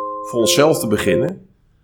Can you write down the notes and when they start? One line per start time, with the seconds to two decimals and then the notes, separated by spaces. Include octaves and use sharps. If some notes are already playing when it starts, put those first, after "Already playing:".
Already playing: D#4 G#4 C5 C6
0.39 F4 C5
1.07 F4 C5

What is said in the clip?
voor onszelf te beginnen,